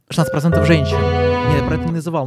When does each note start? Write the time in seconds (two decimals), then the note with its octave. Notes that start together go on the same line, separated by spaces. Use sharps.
0.20 C5
0.52 F2 D3 G#3 G#4 C5 E5
0.92 B3 G#4
1.45 B1 E2 B2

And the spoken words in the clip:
16% женщин. Ну, Нет, это про это не называл.